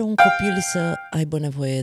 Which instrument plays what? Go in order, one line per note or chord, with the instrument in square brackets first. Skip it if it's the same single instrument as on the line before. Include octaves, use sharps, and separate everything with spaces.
[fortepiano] F5 G5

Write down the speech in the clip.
un copil să aibă nevoie